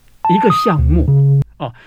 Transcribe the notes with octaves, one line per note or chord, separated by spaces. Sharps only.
A5
D#6
D2
C#3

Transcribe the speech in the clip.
一个项目。哦，